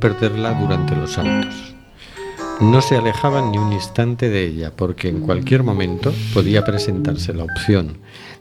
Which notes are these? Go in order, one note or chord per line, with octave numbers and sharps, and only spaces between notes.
F#4
D2 G#2
G#2 C4 F#6
G4 A#5
G3 C4 E4 G#5
A2 C#3 A#5
D#2 B2 F#3
F#3
D#3
C3
C3
G#4
A2
D#3
E5
G#4
D3
F2
G5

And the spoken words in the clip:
perderla durante los saltos. No se alejaban ni un instante de ella, porque en cualquier momento podía presentarse la opción